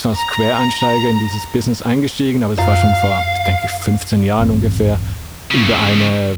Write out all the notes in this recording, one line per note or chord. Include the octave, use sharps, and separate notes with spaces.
A#5
F#2 F4 F5
D#1 A1 G2 C4
E2 C#3